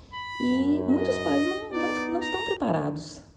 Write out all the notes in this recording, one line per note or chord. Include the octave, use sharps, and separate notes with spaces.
B5
F#2
D#5
B3 D#4 D5
A#5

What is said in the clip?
e muitos pais não, não, não estão preparados,